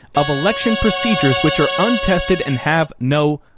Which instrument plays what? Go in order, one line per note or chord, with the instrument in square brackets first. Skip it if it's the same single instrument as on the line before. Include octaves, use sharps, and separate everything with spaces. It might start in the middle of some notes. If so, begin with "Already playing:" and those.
[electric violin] C#5 F#5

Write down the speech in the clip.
of election procedures which are untested and have no